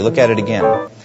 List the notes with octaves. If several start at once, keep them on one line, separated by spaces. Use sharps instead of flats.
E3
B5
D#3 B4
A4 C5 C#5 D#5 G5
D#4 B4 D5 D6 A6